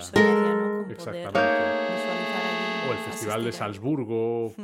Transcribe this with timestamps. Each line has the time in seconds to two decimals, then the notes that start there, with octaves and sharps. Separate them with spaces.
0.16 G#3 A4 A#4
1.35 A3 A#3 D#4 G#4 C#5 G6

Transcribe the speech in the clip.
soñaría, ¿no? Con Exactamente. poder visualizar allí. un- O el Festival de asistir Salzburgo, Hmm.